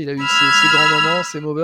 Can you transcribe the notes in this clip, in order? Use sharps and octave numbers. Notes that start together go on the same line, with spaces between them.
B5 E6 F6 G#6